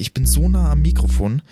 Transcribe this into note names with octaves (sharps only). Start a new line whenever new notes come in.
B1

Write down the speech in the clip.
Ich bin so nah am Mikrofon.